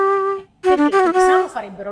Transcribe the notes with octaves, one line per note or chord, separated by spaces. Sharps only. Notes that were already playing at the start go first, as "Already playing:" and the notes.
Already playing: G4
F#4
D4
G4
F#4
E4
F#4